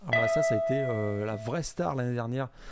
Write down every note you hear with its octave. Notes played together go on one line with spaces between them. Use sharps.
E5 D#6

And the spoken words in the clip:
Alors là, ça, ça a été euh, la vraie star l'année dernière